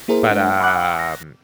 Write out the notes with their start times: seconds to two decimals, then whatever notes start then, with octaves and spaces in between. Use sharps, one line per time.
0.08 A#3 E4 G#4 A#4 C5
0.30 G#3 D4 F#5
0.60 F#5 B5 C#6 D6 F#6
0.99 A#6